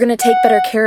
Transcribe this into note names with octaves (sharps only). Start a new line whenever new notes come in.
F#5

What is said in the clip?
going to take better care